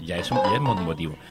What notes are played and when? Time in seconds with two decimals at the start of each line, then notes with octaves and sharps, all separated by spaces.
0.18 D5
0.32 C5 G#5
0.44 D3 B5
0.66 A#5
0.77 A3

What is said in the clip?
ya es un, ya es un motivo.